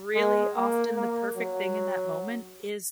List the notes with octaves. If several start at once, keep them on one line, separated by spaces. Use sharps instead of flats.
G#3
A#3
A#3
F#3